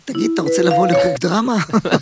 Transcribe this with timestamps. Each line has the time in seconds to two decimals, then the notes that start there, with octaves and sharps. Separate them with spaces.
0.15 E4
0.46 B4
0.71 F5
0.93 C#5